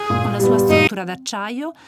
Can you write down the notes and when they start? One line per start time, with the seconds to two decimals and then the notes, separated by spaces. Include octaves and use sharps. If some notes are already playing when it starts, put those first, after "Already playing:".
Already playing: G#4
0.10 A#2
0.39 G3 B3
0.69 A#2 D#4